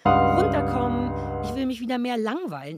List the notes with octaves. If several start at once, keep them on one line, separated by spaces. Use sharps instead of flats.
C#2 G2 F5 F#5 C6 D#6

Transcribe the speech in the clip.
runterkommen. Ich will mich wieder mehr langweilen.